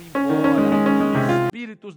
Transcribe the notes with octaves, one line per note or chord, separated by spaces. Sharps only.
C#4
D#3
C#4
G#3
G#3
C#4
G#3
C3
F4